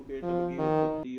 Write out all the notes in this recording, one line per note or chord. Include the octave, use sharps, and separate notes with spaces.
F3
D#3